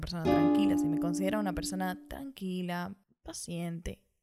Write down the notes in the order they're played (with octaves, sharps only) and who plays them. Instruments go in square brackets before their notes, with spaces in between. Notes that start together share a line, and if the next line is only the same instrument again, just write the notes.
[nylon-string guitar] D4 F4 G#4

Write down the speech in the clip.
persona tranquila, si me considero una persona tranquila, paciente.